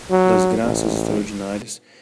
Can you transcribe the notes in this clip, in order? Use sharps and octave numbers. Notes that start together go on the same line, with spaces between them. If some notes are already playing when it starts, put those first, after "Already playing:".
F#3
A1